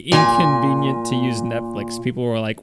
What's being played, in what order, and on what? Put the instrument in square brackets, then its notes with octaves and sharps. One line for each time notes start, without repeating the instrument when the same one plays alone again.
[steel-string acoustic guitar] A#2 G#5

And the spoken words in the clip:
inconvenient to use Netflix, people were like,